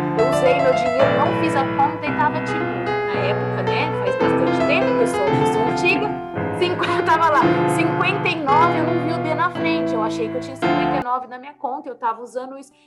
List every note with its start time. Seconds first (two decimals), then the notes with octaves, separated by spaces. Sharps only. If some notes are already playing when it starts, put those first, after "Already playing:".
Already playing: D2 D3 F3
0.19 E5
0.32 D5
0.46 F5
0.59 E5
0.72 F5
0.86 E5
0.99 B1 A2 E3 D5
1.26 B4
2.07 C2 B2
2.48 G#4
2.60 F4
2.86 G#4
3.14 B1 B2
3.67 A4
3.80 A4
3.93 B4
4.07 C5
4.20 F1 F2 C3 E3 A4
4.47 F4
4.60 E5
4.81 C5
4.87 B4
5.00 F4
5.14 G#4
5.27 D2 C3 F3 A4
5.41 A4
5.54 A4
5.67 F4
6.34 A1 G#2 F3
6.88 F4
7.14 G#4
7.32 E4
7.41 E1 E2 D3 F3 F4
8.48 E2 B2 G#4
8.61 F4
8.75 E4
8.87 F4
9.55 A1 A2 E3 E4
10.62 D2 D3 F3 F4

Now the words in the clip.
eu usei meu dinheiro, não fiz a conta, e tava tipo, na época, né? Faz bastante tempo que eu sou pessoa antiga. 50, tava lá, 59, eu não vi o D na frente. Eu achei que eu tinha 59 na minha conta, eu tava usando isso.